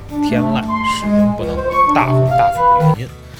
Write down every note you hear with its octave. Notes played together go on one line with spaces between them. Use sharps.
D4
A3
C6
G#3
C#2
C5
C#6
D4
C3
F5
B4
D#3